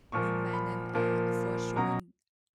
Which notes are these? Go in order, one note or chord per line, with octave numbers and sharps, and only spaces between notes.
A#2 F3 A#3 C#6
B5
A#2 F3 A#3
B2 F#3 C#4 A#5